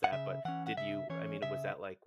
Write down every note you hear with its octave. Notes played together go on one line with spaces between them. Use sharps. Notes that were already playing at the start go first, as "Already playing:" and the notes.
F#5
C#3 E5
E3 C#4 F#5
F#5
C#3 E5
E3 C#4 C#5
C#3 E5